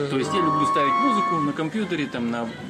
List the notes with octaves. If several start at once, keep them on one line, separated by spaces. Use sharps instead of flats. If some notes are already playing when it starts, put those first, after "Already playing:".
G3 C4 D#4 C#6
C4 F4